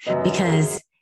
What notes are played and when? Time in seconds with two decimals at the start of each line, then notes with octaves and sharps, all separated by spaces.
0.06 F#2 C#3 F#3 B3 D#5
0.45 A#4
0.51 G#4